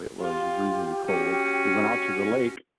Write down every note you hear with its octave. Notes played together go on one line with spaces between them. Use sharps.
F4 G4
C#4 F#4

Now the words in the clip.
It was really cold. We went out to the lake,